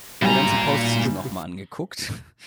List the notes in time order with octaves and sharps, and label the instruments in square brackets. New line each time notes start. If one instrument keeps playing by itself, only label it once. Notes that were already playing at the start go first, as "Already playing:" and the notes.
[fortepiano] B1 G3 G#5 [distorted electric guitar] A#2 A#5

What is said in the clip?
der ganzen Postseason nochmal angeguckt,